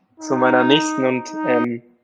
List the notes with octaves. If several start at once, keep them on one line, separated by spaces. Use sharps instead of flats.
D#4
D#4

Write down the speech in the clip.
zu meiner nächsten und ähm,